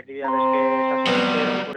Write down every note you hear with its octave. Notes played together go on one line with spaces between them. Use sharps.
C4 A#5 C6
B2 F#3 G3